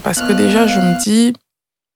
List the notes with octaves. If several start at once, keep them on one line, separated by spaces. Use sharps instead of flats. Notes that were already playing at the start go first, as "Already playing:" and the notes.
A#2 D#3 F3 B3 F6 F#6
F5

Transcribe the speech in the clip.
Parce que déjà, je me dis,